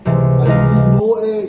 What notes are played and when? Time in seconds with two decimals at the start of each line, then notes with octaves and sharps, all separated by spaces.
0.05 C#2 C3 E3 G#3
0.45 C#2 C3 E3 G#3 D#5 F5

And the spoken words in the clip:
از اون نوع